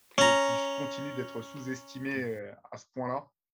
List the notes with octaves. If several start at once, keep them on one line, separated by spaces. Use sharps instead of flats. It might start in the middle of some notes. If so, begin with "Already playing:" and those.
C#4 A#5